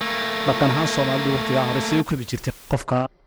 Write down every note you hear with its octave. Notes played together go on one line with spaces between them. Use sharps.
A3 A#3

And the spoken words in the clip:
dhaqan ahaan soomaalidu waqtigaa hore see u kabi jirtay qofka